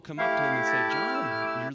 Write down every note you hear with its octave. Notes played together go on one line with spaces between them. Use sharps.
A3 E4 G4 F5
A5
F6
F6
E6
F6
D6
E6